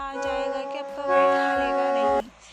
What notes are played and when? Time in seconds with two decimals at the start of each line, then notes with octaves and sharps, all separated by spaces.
0.14 C#4 B4
0.61 C#4
1.08 F#4 C#5
1.56 C#4
2.02 G#4